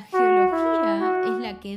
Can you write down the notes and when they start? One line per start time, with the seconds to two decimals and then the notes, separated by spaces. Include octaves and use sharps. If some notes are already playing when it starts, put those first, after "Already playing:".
0.13 F#4
0.52 E4
1.01 F#4